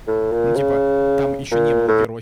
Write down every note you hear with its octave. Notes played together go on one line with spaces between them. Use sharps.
A2
A#2
C#3
A#2
A2